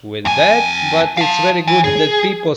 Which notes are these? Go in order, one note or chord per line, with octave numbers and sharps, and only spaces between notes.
F2 G#5
F5 A5
E3
G#4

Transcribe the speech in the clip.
with that, but it's very good that people